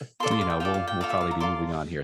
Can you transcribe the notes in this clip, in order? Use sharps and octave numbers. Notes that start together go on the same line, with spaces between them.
F4 A4 D5 C6
C6
F5
G5
F4 A4 D5 G5
F5
G5
F4 A4 D5 F5
E5
F5
A#5
F4 A4 D5 C6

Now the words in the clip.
you know, we'll we'll probably be moving on here.